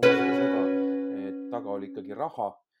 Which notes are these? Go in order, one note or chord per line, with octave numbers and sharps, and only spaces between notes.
C#4 F#4 B4